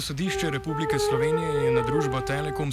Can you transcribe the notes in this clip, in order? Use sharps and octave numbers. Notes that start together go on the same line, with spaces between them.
G4
A4
G#4
A#4
A4
A#4
A4
G4